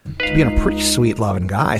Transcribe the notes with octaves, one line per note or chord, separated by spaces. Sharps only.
C#2 D#4 B4 F5